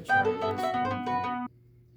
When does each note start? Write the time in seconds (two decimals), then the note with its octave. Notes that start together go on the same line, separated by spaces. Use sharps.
0.09 B3 G5
0.25 A4
0.42 B3 E5
0.58 F#4
0.63 E5
0.74 B3
0.85 C5
0.91 B3
1.06 F#4 B4
1.24 B3